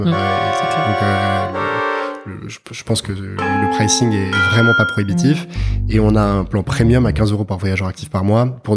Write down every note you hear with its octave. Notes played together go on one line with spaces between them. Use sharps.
F4 G4 C#5 D5 F#5 C#6
D4 G4 A4 A#4 C5 C#5
C4 A4 G#5
B4 G5 B5 F6
F3
G1
C#3
D2
D2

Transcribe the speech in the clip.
Mhm, euh, et, donc euh, le, je, je pense que le, le pricing est vraiment pas prohibitif. Et on a un plan premium à 15 euros par voyageur actif par mois pour